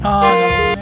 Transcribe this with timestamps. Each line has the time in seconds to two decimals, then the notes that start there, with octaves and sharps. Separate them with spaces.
0.21 F4 A#4
0.58 G#4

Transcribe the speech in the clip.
ああなるほどね。